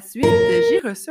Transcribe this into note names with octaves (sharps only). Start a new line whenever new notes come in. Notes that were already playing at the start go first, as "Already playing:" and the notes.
A#4